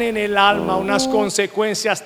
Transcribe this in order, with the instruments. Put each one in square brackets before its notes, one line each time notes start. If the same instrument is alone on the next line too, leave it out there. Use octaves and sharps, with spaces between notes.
[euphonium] E2
C4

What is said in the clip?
en el alma unas consecuencias